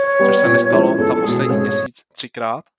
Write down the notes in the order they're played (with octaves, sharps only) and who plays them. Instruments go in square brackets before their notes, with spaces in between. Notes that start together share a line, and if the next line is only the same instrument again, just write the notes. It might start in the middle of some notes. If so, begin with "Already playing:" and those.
Already playing: [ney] C#5
[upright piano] G3 B3
A#2
F3 G#3 C#4 E4
[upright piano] E2 [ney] A4
[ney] A4
[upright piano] B2 G#3 [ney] G#4
[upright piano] G#2 [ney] C#5